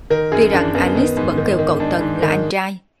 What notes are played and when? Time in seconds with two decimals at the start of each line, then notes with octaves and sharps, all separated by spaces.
0.10 D#3 A#4
0.32 F#2 G#4
0.53 F#2 D4
0.74 F#2 B3
0.95 D#3 B3
1.17 G#2
1.38 D#3
1.59 D#3
1.80 G#2 D4
2.01 G#2
2.22 D#3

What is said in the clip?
Tuy rằng Alice vẫn kêu cậu Tần là anh trai,